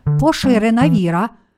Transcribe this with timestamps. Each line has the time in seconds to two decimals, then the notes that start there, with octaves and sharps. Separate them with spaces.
0.07 D3
0.44 G3 C4
0.81 E3